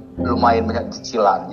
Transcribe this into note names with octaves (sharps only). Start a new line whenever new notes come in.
F2 F3 G#3 C4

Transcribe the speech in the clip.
lumayan banyak cicilan.